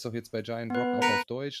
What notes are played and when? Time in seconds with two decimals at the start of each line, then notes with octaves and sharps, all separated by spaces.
0.70 B3 B4
1.02 A#4 B4 C#7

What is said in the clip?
doch jetzt bei Giant Rock auch auf Deutsch.